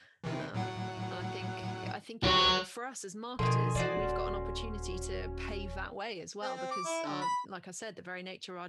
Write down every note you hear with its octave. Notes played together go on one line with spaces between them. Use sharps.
C3 D#3 E3
A2 F#3 F#5
C#2 F#4 G4 C#5 A#6
B2 D3 D#3 F3 A4 D#5 G#5 C6
E3 F#4 C5 D5
D#1 C#4
C4
C4
D6
E4
D3
B5